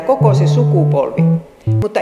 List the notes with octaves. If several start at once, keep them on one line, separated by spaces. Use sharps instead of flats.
D3
C3
D3
E3
A2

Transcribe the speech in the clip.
koko se sukupolvi. Mutta